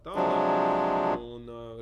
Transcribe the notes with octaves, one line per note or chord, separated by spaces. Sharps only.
C3 F3 F#3 G#3 D4